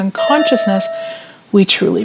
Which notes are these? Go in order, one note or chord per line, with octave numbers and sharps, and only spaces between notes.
E5
D#5
E5